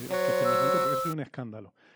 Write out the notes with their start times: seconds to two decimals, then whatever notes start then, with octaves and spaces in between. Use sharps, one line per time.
0.10 F#3 F#4 C5 C#5
0.45 E6